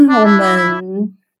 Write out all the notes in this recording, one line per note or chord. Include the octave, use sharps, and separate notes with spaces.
D4
E4
E4
E4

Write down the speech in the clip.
我们